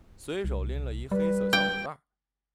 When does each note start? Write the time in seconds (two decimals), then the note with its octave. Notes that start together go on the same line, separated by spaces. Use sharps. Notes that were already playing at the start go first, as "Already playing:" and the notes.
0.44 C2
1.12 G3 B4
1.53 G5